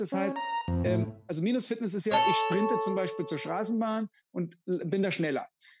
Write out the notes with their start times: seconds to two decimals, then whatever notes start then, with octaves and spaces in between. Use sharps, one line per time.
0.12 C#4
0.36 A#5
0.68 F2
0.86 A2
2.11 A4 C#5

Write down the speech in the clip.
Das heißt, ähm, also Minus-Fitness ist ja, ich sprinte zum Beispiel zur Straßenbahn und bin da schneller.